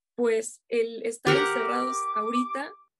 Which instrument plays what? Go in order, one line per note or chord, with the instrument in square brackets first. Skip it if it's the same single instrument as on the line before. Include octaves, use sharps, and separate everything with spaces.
[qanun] G4 A#4 F#5 [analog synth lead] D6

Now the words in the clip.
pues el estar encerrados ahorita,